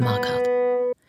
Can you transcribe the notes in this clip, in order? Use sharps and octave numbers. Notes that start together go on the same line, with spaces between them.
B3